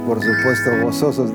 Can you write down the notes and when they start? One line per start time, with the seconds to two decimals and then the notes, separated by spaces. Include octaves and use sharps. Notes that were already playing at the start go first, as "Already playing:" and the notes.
0.22 A6
0.28 F6
0.33 G6
0.39 C#7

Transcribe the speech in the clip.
por supuesto gozosos